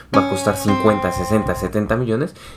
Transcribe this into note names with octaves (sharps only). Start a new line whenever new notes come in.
C#4
C4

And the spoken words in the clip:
va a costar 50, 60, 70 millones,